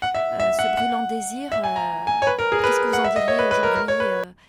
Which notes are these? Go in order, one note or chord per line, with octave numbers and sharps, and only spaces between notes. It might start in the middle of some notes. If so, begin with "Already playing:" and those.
F#5
E5
E5
F#5
F#5
E5
G#5
A#5
G#5
C#5
B4
A#4
G#4
A#4
B4
F#5
E5
D#5
C#5
B4
B4
A#4
A#4
C#5
B4